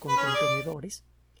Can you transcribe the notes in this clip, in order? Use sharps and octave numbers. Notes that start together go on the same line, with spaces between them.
B4
C#4
G#4
D5